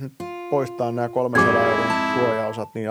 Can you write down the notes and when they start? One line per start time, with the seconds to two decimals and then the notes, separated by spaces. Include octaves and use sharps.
0.20 F4
1.35 F2 G#2 G3 E4 F#4 G#4 D6 G#6
1.90 A5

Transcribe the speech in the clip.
nyt poistaa nämä 300 euron suojaosat niin